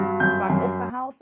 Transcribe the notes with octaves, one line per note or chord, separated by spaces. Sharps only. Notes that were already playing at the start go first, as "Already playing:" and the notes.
Already playing: G2 F#3
F#2 G6
F#2